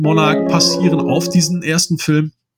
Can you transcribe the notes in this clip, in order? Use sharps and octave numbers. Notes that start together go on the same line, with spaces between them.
G#3 E5
C#4 D#5
E5
F3
C#5
F3 C5
B4
C#4
A4
F3 G#4
C#5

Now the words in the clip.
Monarch passieren auf diesen ersten Film.